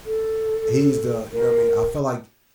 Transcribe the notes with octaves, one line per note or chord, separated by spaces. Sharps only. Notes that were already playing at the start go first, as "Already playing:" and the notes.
A4
A#4